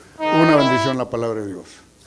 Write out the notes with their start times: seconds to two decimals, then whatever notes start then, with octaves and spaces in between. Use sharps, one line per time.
0.20 G#2 D#3 D#4
0.55 E4